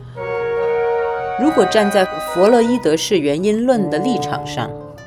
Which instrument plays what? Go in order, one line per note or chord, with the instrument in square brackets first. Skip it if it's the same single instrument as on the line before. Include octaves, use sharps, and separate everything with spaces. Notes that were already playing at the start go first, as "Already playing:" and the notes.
[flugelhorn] F#3 [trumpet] A#4 [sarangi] C#5
[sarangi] C#5 [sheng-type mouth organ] D#5 G5 [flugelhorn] F#5
[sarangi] C#5
[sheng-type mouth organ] D#5 B5 D#6 [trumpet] G5
[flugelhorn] D4
[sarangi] B4 [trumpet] A#5
[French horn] D3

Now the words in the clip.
如果站在弗洛伊德式原因论的立场上，